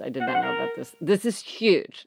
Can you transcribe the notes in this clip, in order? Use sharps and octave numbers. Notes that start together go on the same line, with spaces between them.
F#5
C5
F#5
A#4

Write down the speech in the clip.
I did not know about this. This is huge.